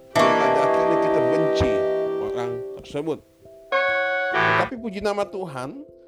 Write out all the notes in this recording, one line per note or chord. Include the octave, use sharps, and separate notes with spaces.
E3 A#3 D4 G4 D#5 C#6
C#5 F#5
A2 E3 F#4 G4